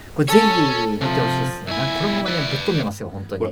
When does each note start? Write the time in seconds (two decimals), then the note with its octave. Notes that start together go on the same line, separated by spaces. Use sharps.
0.28 C#4 A4 C#5
1.01 C3 F3
1.67 B1 E4 G#5
2.26 B4 D5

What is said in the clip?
これぜひ見てほしいですね。なんかこれもねぶっ飛んでますよ本当に。